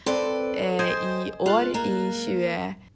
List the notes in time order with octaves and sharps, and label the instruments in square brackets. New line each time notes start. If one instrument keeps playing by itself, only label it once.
[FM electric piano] C4 [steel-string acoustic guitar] A4 B4 D5
[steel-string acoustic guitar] C5 [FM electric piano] D#5 G5 G#5
[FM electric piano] G#3 F#6 A6 [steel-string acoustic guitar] F4
[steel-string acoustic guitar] A#3